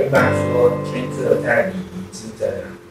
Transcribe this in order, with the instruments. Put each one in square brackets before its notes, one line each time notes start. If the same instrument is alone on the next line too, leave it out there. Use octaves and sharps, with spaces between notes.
[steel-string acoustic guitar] G2 D3 C5